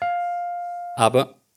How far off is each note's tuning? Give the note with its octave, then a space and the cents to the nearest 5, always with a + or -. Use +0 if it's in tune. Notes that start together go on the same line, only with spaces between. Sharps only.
F5 +10